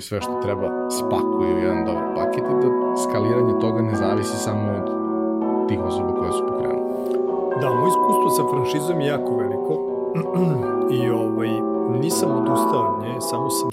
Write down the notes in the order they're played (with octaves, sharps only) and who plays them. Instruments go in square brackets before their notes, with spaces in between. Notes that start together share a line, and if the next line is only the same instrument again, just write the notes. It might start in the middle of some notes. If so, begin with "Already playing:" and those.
[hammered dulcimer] B2 B3
F#3
A2
F#3
B2 D#4
E4
F#3
E4
B2 F#4
F#3
A2
F#3
B2 G4
F#3
A2
F#3
B2 A4
F#3 G4
B2 G4
F#3
C3
D#3 F#3
C5
B2 B4
F#3
B2
F#3
C3
F#3
B2
F#3
A2 G4
F#3
C3
F#3
A2 B3
A3
E3 G3 A3
C3
E3